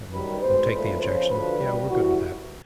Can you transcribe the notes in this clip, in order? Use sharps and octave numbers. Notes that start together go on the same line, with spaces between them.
F#2 D#3 G3 B4
B1 B2 G#3 C5
B1 A#2 F3 A3 B4
F2 C#3 F3 C5
D2 D3 F3 B4
A#1 A#2 G3
C2 C3 E3 F#4